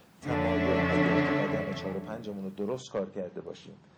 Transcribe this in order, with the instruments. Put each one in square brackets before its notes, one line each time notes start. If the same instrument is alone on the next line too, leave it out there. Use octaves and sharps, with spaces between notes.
[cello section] F2 D3 C#4 D4 C#5 E5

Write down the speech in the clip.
تمایل اگر که قدم چهار و پنجمون رو درست کار کرده باشیم